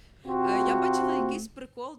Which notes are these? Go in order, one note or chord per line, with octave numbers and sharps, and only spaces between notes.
C3 C4 F4 F#4